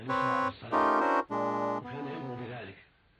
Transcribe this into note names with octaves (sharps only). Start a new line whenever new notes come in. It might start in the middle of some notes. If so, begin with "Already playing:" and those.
C4 B4 C#5
A3 C#4 D#4 F4 G4 A#4
C#4 D4 E4 F#4 A#4 C5
A#2 G#3 D4
B3